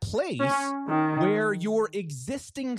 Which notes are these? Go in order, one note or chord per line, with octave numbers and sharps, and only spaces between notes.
C#4
D#3